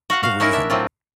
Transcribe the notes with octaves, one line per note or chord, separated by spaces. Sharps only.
F#4 F5 F#5
F#4 F5
C#4 D#4 E4 A#4
D4 E5
A2 F#3 C4 D4 F4